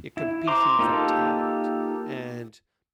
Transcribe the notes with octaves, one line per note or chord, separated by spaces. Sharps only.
E4
C5 A#5 C6 D6
A#3 D#4 F4 G4 A4